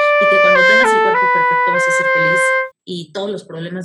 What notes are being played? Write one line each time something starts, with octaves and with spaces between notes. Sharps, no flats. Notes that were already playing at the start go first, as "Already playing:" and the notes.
Already playing: D5
C5
A4
B4
C5
C5